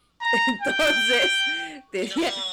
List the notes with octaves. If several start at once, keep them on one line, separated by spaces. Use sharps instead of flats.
A#5
G5